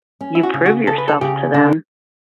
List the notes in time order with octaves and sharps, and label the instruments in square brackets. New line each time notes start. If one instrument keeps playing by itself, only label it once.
[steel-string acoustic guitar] C#4
[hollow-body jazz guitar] E4
F#4
[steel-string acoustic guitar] C#3
[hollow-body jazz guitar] F#4
[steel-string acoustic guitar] C#3 [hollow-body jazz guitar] A4
[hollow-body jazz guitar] B4
A4
[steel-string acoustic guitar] C#3 [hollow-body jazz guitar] G4
[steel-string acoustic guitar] D3 [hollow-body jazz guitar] D4